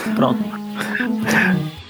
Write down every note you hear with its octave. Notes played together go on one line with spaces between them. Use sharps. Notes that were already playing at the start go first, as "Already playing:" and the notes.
A3
B3
A3
G#3
B3
A3
A3
F#3
D#3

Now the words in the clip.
Pronto.